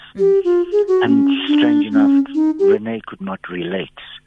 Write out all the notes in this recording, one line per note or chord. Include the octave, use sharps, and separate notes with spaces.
G4
F4
G#4
F#4
C#4
D4
C#4
D#4
G4